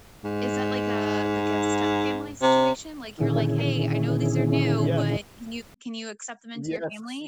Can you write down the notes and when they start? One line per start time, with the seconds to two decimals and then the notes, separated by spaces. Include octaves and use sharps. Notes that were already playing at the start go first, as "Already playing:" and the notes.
0.24 G#2
2.42 C3
3.20 A#2 D3 D#3 C#4 E4 G#4